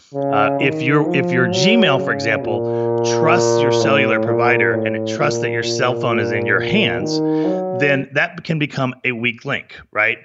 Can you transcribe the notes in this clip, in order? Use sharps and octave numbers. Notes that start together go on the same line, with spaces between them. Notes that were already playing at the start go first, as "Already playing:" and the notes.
C#3
D#3
F3
F#3
C#3
A#2
A2
A#2
A2
A#2
A#2
A#2
A#2
D#3
F#3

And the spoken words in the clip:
uh, if your if your Gmail, for example, trusts your cellular provider and it trusts that your cell phone is in your hands, then that can become a weak link, right?